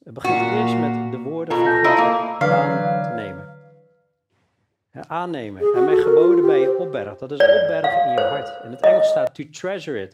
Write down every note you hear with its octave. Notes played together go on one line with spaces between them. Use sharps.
A#2 A#3 F#4
B2 F4 A4 G#5 A#5
A5 G6 A#6
E4 C5 D#5 F5 A#5
A#3
D3 E3 F#3 B4 D5 F5 B6
G#4
F#4
A4
A#4
F4
F4
G4
C5
D5
F5
C5
D#5